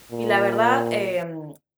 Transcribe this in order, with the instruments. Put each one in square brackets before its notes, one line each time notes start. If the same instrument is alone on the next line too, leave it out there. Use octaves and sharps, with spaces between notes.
[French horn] A#2